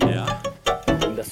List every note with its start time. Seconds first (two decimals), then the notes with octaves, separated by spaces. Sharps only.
0.01 C#2 F#2 A#2 A#3 C4 A#5
0.28 D5 G#5
0.45 C#5
0.67 A#4 C#5 D5 E5 F#5 G5
0.88 D#2 C#4 E4 B4 A5
1.01 D#4 E4 G#4 A#4 C5